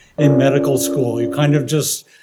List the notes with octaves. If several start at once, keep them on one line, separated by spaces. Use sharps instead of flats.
C#4 F4 A4 A#4 D5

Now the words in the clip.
in medical school. You kind of just